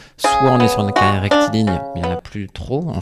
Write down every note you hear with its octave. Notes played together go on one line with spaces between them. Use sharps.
C#3 G#4
B3
G#3 F#4
C#3 D4
C#3
B3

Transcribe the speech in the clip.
Soit on est sur une carrière rectiligne, mais il n'y en a plus trop, en